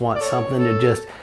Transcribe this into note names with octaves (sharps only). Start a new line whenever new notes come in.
D5
A4 C#5
A4